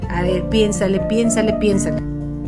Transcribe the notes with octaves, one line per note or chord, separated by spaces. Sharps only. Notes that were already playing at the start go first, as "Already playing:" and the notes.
D3 F3 A#3 D4 C5
B4
C5
C5
D5
D5
D#5
D#3 F#3 A#3 D4 E5
E5
D#5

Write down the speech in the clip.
A ver, piénsale, piénsale, piénsale